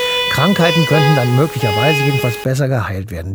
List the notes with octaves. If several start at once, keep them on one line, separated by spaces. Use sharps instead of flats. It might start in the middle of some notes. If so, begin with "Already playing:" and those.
Already playing: B4
B4
G#4
G#4